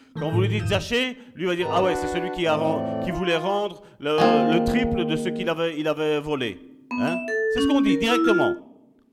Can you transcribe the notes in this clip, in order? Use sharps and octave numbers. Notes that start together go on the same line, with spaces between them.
D#3 G#3 A4 G6 A#6
A2 D3 E3 F3
D2
E2 G2 D#6 G6 E7
G#2 C3 D#3 B4 A5 A#5
D4 F#4 B4 F#5 A5
F2 A2 E3 A3 D5
F4
D#3 G#3 A#3 C4 F4 G#5
B3
E5
A4
C#4
A#4
E4
F4